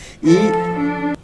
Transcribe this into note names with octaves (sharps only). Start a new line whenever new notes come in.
F3 A4
D4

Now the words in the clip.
Y